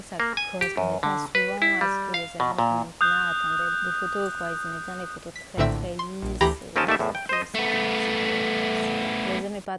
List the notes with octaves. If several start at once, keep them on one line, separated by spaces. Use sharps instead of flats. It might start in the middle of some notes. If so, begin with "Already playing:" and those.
A#3
G#5
G4
F#2
D3
B4
E4
G3
F5
B2
A#2
D#6 F#6 G6
B6
A#1 A2 D3 C4 E5 E6
C6
A#1
D2 E3 G4 A#5 B5 A#6
D#2 C4 C#4 A#4 D#5 A5
D#2 A3 D5 E5
E2 A2
G5
C5 D#5
A3 B3